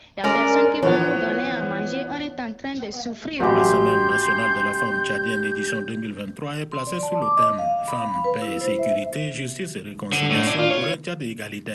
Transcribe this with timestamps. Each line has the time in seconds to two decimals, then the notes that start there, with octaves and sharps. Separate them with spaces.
0.24 G#3 C#4 A#4 D5
0.83 E3 F3 B3 C#5
3.40 A1 F#3 G4 F#5 C6 G6
6.72 C6
6.87 D5
7.03 A5
7.22 D6
7.37 D#5
7.58 F5
7.88 B5
8.07 F5
8.24 B4
8.42 E4
8.61 C5
8.79 E5
10.13 D3
10.30 A2
10.47 D4
10.59 F4
10.71 C#5